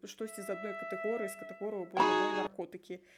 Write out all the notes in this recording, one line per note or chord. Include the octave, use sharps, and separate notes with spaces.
E5
D#4 F#4 G#4 G5 G#5 B5